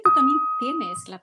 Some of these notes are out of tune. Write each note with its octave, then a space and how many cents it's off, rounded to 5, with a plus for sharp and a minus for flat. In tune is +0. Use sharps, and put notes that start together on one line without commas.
D#6 +20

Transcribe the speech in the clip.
tú también tienes la